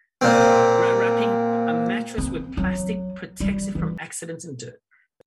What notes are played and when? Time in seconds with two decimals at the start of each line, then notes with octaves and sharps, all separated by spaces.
0.21 A#2 C4
2.18 C4
2.57 F#3
3.40 G3
3.75 E3